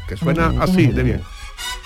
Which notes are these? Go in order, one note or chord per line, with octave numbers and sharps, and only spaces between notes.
E3
B1
F#3
B2
C2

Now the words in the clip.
Que suena así, de bien.